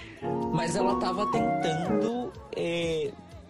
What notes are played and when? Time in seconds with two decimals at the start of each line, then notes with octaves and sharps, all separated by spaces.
0.22 C#3 F3 A#3 G#5
0.35 A#5
0.50 A#5
0.77 F3 B3 F#4 A#4 A#5
0.91 C#6
1.05 C#6
1.19 C#6
1.33 D#3 F#3 C#4 F5
1.61 F#5
1.88 D#3 G#3 D#4 G#4 A#4 C#5